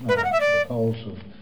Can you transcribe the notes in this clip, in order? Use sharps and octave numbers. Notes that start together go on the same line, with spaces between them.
B4
A#4
F#5
E5
D5